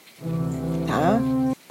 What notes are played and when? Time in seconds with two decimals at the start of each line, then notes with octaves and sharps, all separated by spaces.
0.21 D2 C3 E3
0.60 E3
1.00 C4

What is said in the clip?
Tá?